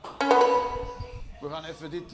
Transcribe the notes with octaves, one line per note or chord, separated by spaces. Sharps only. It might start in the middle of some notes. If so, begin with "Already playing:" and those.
C#4
B3
B4